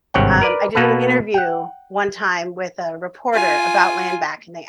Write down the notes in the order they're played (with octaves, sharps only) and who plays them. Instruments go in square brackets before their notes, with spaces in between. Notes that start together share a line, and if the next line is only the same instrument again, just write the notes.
[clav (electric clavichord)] G#1 G2 C3 C#5 F#5 G5
A#4 B4 D5
B2 A#3 B3 A4 B4
F#5 G5
[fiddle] F4 G#5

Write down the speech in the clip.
Um, I did an interview one time with a reporter about land back, and they